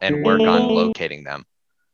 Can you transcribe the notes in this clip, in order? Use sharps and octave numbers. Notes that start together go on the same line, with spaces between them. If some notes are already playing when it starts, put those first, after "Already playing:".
D3
A3
A3
B3
A3